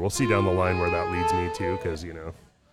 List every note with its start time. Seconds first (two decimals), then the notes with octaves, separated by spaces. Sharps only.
0.13 F4
0.60 G#4
1.14 A4
1.57 B4